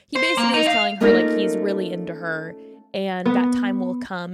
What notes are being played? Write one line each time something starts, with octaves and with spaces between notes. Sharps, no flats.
C5
A#3
D#4
F5
A3 A#3 C#4 D#4 F4 A#4
B3